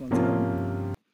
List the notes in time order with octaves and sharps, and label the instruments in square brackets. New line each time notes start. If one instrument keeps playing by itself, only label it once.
[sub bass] G#2 [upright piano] C3 F3 A#3 C#4 F4
[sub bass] A2
G#2
F#2
G2